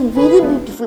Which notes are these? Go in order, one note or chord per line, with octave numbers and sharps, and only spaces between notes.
D3 G#4 B4
F3 G#3 B3 E4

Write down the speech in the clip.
വെരി ബ്യൂട്ടിഫുൾ